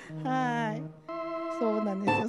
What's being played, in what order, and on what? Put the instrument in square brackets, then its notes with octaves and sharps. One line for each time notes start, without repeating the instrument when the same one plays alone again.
[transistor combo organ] D#3
E4 E5 C6
[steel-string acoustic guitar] D2 A5 [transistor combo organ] G#2 C4